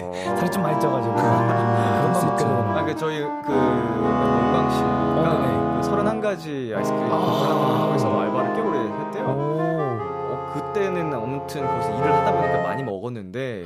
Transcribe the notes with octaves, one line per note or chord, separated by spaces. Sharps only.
A#2 G3 A#3 F4
E4
D4
D#4
E4
F4
F#4
E4
D#4
D4
D4
E2 C#3 E3 G#3 B3 D#4
E4
F#4
C3 D#3 G#3
E4
F4
E4
D#4
D#4
E4
F4
G4
F2 C#3 F3 G#4
A4
A4
D#5